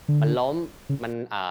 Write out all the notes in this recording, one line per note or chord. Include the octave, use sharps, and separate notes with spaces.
D3
C#3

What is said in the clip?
มันล้มมัน